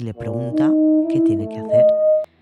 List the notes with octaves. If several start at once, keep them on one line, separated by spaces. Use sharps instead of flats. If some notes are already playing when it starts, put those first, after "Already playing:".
A#2
D#4
E4
A3
D#5